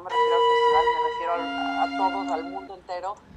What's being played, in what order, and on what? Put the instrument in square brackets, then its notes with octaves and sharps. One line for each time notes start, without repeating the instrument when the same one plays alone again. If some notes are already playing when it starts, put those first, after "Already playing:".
[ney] A#4 [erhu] B5
[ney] C#4 [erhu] F5